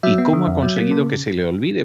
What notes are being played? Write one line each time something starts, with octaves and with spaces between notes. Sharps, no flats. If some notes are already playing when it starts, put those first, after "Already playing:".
F#3 E5
B3
D3
F2
F#3
A#3
C#3